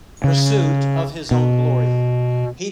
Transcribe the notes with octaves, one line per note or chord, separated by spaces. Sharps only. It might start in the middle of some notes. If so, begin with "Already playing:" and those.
C#3
B2